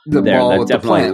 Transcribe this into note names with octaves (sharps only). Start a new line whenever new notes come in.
G3 D4
B3